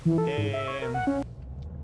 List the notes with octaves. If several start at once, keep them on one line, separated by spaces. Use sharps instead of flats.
E3
A4
G#2
E5
C#5
A#4
F#5
C#4